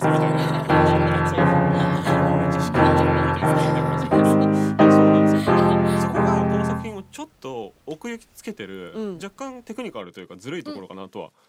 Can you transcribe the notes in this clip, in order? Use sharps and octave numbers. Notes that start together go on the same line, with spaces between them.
F1 F2 D#3
F1 F2 D#3
G1 F2 C#3 F3
G1 F2 C#3 F3
F1 F2 D#3
F1 F2 D#3
G#2 D#3 G3 C4 D#4
G#2 D#3 G3 C4 D#4
F2 C3 F3 G#3
F2 C3 F3 G#3